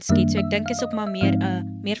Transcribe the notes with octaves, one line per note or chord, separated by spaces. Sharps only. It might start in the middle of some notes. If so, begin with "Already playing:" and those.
F#2 D#3 G3 A#3 D4 E5
E5
F5
D#5
D#5
E5
G#2 F3 G#3 C4 D#4 F5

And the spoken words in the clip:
skiet. So ek dink is ook maar meer 'n meer